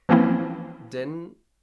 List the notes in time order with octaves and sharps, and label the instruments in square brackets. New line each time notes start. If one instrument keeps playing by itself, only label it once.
[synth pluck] E3 F3 A#3 C4 C#4 E4